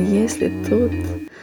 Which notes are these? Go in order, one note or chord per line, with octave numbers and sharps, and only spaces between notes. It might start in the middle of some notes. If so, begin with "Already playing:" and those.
Already playing: F2 C#4 D4
D#4
F#2 D#4
D4
F2
D#4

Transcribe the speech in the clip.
если тут